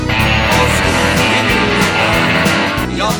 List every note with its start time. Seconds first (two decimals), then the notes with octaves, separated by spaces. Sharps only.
0.10 A2
0.26 A2
0.44 G2
0.69 F#2
0.94 G2
1.20 A2
1.45 G2
1.71 F#2
1.95 A2
2.13 G2
2.30 F#2
2.46 G2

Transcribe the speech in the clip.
På skogen vil jeg bæra Ja,